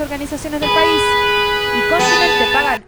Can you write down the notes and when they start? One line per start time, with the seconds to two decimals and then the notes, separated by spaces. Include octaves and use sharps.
0.63 G#4 B4
1.99 B3 A5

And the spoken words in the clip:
organizaciones del país y continente pagan